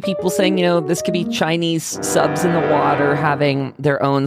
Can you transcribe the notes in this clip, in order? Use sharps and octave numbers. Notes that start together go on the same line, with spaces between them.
D5
G#4
D#4
A4
F#4
D#5
G#3
A#3
C2 G2 D#3 F3 B3 C4